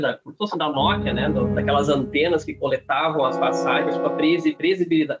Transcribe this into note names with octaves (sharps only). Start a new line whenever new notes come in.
G1 C#2 G2 G#3
E3 F3 C#4 F#4